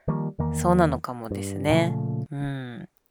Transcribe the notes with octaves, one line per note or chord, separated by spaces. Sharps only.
D#3 F3 G3 A#3
E2 D#3 A#3
G2
A#2 C#3 F3 A3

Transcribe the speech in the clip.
そうなのかもですね。うん。